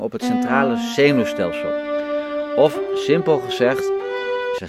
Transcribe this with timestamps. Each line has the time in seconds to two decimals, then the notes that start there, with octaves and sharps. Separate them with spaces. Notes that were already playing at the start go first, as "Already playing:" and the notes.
0.22 B3
0.50 A#3
1.06 D4
2.74 G4
3.17 F#4
3.58 G4
4.00 B4